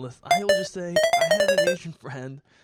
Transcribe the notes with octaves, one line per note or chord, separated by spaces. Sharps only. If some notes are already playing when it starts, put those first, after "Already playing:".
F5
D5
D#5
E5
F5
E5
D#5
D5
C#5
D5
C5